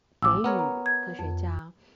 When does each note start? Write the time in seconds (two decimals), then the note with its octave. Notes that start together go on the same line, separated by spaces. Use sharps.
0.22 A1 D6 E6
0.44 B3 A#4 C#5
0.59 A#5
0.86 G#6
1.19 F2